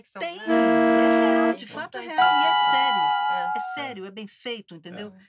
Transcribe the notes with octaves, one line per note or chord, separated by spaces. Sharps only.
A#3 E4
F#5 G#5 B5 F6